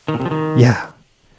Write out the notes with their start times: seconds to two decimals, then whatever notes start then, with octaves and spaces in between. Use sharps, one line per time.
0.08 D#3
0.14 A#2
0.20 C3
0.25 F3
0.31 D#3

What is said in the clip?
いや